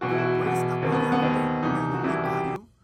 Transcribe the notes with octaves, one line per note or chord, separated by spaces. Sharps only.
E2 B2 F#4
E4
F#4
E2 B2
D#2 D#3 C4
B3
B3
D#2 D#3 C4
C2 C3 E3 D#4
F#4
C2 C3 E3 E4
G4